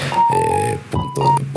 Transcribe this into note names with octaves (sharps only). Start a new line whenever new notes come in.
A#5
A5
G#5
B5
A#5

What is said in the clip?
eh, puntos,